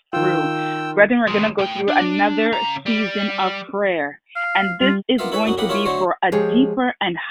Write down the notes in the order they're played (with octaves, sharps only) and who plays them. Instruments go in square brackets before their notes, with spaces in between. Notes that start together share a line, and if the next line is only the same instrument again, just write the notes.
[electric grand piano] D#3 F4 [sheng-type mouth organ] G5 E6
[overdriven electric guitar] D#2 G#3
A2 G5
D4
C#3 A#5
G3
[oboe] F5
[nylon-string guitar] G3 [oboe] F4
[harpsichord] A#3 B3 F4 E5 F5
E4 A4 B4 C#5 E5
C2 F#2 D#4 F#4
A2 A#3 G4 D#5 F#5 B5
E4 F4 G4 A#4 C#5 E5
D3 F#3 A3 C5 C#5
[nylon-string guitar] F3 G#3 G4 G#4 C#5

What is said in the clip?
through. Brethren, we're going to go through another season of prayer. And this is going to be for a deeper and